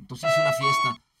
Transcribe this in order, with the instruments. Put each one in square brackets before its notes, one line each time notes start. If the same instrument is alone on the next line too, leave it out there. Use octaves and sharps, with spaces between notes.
[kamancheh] E5
C#6